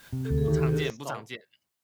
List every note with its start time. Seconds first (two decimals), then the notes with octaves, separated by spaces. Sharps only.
0.13 C3
0.25 A4
0.30 D2
0.38 G#4
0.48 D#3 G4 A4
0.66 G4 A4